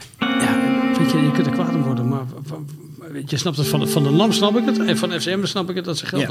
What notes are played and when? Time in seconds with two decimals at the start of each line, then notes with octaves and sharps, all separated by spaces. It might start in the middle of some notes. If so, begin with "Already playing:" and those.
0.22 A#3 C4 C#4 F#5
3.58 A3 G4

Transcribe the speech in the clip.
ja, weet je, je kunt er kwaad om worden. Maar je, snapt het van, van de NAM snap ik het. En van FCM snap ik het dat ze geld Ja.